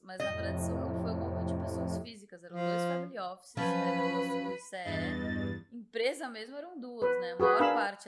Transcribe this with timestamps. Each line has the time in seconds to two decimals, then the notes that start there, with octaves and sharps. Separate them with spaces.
0.20 F2 A2 C3 D#5
2.53 F3
3.57 F3 F#3 C#4 B4
4.85 E2 G2 D#5 A6
7.02 B4
7.40 F#4 G#4 B4
7.60 D4 A#4 F5 G#5 B5 E6